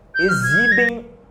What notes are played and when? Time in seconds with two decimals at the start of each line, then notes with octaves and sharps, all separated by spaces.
0.15 G6
0.29 F6
0.43 G#6
0.72 A#6